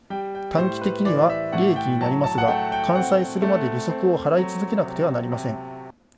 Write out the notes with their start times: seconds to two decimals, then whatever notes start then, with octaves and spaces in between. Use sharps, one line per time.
0.10 G3 G5
0.35 G5
0.57 A2 C5
0.81 B4
1.05 E3 D5
1.30 E5
1.52 A2 F#5
1.76 G5
2.01 F#3 A5
2.24 A5
2.38 F#5
2.48 A3 G5
2.72 G5
2.95 C4 F#5
3.42 A3
3.90 C4
4.38 F#3
4.85 C3
5.32 C3